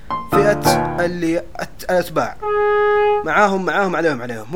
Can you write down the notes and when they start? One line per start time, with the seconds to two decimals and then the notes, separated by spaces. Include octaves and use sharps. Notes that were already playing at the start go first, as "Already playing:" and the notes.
0.10 C6
0.32 D2 F4 D#6 E6
0.65 D#2 B2 B3 F4 C#5 G5
2.44 G#4